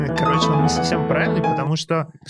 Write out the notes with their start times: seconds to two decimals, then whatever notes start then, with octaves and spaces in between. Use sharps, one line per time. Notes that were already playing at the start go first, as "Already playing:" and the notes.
Already playing: D#2
0.08 E3
0.16 A5
0.25 E3 D#6
0.33 C#6
0.42 A3 B5
0.53 G#5
0.59 E2
0.64 F#5
0.76 E3 F#5
0.92 A3
1.09 E3
1.26 A3
1.44 D#3 G#5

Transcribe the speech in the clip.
короче, он не совсем правильный, потому что